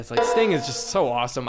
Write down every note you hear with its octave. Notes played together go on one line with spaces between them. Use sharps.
A#3 B4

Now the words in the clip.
It's like Sting is just so awesome.